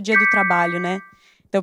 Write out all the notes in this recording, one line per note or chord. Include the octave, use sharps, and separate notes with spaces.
D6 G6 B6 C#7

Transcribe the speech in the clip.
dia do trabalho, né? Então,